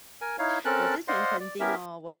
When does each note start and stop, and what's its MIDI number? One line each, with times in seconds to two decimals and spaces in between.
0.21 0.36 70
0.21 0.36 80
0.39 0.58 63
0.39 0.58 64
0.39 0.58 73
0.39 0.58 77
0.65 0.95 60
0.65 0.95 61
0.65 0.95 69
0.65 0.95 70
0.65 0.95 81
0.65 0.95 90
1.08 1.37 72
1.08 1.37 74
1.08 1.37 75
1.08 1.37 77
1.08 1.37 78
1.08 1.37 84
1.40 1.54 74
1.60 1.75 59
1.60 1.75 61
1.60 1.75 64
1.60 1.75 67
1.60 1.75 70
1.60 1.75 76